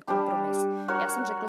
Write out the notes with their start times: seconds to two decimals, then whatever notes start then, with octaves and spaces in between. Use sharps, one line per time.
0.08 G3 D4 G4
0.88 F#4 A#4 C#5 C#6